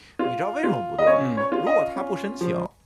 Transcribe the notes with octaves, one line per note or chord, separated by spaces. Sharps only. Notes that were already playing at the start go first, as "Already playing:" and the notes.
F4
F4
D#5
C#4 C#5
C#5
F4
D#5
C#4
F3